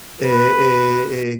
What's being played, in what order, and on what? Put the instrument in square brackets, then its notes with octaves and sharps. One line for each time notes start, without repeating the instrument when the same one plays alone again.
[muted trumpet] B4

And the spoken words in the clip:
אה, אה, אה,